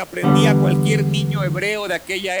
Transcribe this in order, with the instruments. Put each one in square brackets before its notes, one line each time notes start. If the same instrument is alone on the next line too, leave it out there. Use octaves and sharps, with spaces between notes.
[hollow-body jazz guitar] E2 D3 G3 B3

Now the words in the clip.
aprendía cualquier niño hebreo de aquella